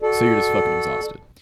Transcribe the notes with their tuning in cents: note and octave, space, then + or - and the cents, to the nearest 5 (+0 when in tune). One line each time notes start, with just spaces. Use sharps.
F#4 +0 A4 -10 D5 +35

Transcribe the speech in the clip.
so you're just fucking exhausted.